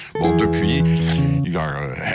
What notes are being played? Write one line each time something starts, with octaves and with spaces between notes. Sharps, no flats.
A4
E2 E4 G#4
E2
E2
E3
E2
C#3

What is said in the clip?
Bon, depuis, il a, euh,